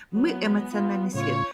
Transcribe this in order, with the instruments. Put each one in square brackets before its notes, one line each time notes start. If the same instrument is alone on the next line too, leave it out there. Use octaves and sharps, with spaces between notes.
[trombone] F#3 [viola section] B3
[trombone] F4
[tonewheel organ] A2 C#3 [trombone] F4 [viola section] C#5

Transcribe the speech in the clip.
Мы эмацыянальны свет.